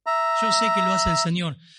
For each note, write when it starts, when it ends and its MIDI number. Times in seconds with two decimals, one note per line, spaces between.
0.06 1.24 76
0.06 1.24 82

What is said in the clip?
Yo sé que lo hace el Señor,